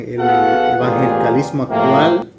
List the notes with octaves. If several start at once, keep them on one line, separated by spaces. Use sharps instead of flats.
B3 F#4 G#4 A4 F5 F#5
A1 A#2 B3 F4 G4 G#4
A2 C3 F3 F#3 A#3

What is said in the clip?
el evangelicalismo actual